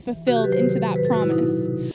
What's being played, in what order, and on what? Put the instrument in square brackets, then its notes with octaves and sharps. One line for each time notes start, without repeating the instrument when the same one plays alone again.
[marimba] E3
C3 F#4
G4
D#3 F#3 B4
C5
C3
D#3 F#3
A2 B4
A4
F#3 F#4
E4
B2 D#4
F#3
C3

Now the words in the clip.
fulfilled into that promise.